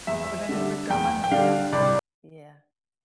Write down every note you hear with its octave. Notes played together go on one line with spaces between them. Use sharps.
E2 E5
D3 G3
E2 G5
G5
D3 G3 F5
C2 D5